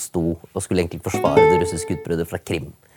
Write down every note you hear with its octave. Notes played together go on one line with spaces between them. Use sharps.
F#4
C#4
A4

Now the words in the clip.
sto og skulle egentlig forsvare det russiske utbruddet fra Krim.